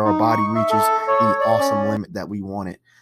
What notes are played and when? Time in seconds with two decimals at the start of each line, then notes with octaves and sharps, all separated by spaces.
0.05 D#4
0.30 C#6
0.55 E5
0.70 A4
1.08 C#5
1.40 D5
1.59 C#4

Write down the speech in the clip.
our body reaches the awesome limit that we want it.